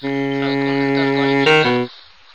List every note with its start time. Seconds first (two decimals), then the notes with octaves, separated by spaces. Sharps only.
0.03 C#3
1.46 D#3
1.64 B2